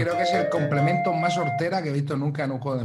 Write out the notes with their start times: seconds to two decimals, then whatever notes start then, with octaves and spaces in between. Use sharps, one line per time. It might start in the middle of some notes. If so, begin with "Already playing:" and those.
0.11 F3 F5
0.33 D3
0.41 D#5
0.56 D3
0.71 F5
0.78 D#3